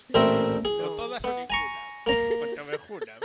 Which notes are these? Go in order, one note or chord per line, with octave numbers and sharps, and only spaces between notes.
A1 A#2 C4 A#4 E5
G#4
B3
G#5 A#5 C#6
A#3 A#5